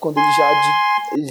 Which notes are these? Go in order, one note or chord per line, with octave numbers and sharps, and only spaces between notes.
G#5 C6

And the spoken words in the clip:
quando ele já ad, ele